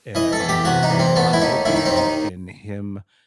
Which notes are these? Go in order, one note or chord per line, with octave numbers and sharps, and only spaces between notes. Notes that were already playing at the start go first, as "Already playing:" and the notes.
E3 D#5
A4
E2
G4
C3 F#4
D#4
E2
C4
A3 B3
E4
D#2 D#4
D#3 E4
D#4
D#2 C4
D#4